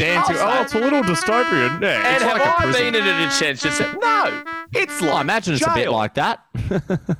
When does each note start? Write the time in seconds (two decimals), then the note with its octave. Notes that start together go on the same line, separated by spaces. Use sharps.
0.08 D4
0.28 C#4
0.50 C#4
0.71 D4
0.81 C#4
0.92 D4
1.02 E4
1.13 E4
1.22 F#4
1.31 E4
1.96 E4
2.37 F#4
2.58 E4
2.78 D4
2.92 D4
2.99 C#4
3.63 D4
4.04 D4
4.24 D4
4.46 E4
4.88 D4
5.02 D4
5.15 D4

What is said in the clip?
dancing. I'll say Oh, it's a little dystopian. Yeah, and it's have like a I prison. been in a detention center? No, it's like I imagine it's a bit like that.